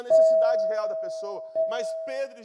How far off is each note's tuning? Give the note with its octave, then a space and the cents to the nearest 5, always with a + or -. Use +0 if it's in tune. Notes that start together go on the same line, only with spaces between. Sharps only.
E5 -40
E5 -30